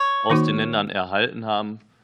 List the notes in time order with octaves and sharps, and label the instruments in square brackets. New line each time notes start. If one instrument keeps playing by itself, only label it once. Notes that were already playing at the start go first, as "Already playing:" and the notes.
Already playing: [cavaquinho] C#5
[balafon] D#3 A#3 D#4 F#4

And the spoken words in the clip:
aus den Ländern erhalten haben,